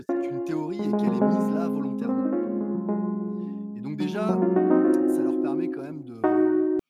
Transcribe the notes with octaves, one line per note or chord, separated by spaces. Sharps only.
C#4 F4
G#3
G#3
F#3 A#3
G#3 C4
A#3
C4
C#4
D#4
C#4 F4
G#3
G#3
F#3
G#3
F#3
G#3
F#3 A#3
C#4 F4
D#4 F#4
C4 D#4
C#4 F4
D#4 F#4